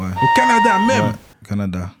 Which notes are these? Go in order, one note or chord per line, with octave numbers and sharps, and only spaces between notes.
A#5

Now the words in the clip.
ouais. Au Canada même? Ouais, Canada.